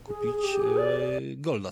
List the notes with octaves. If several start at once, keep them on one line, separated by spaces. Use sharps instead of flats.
G#4
G#4
G4
G#4
D5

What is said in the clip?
kupić e, Golda